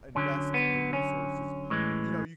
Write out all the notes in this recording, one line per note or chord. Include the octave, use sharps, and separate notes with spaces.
F#2 D3 F#3 C#4
B3
C#4
A2 E3 G#3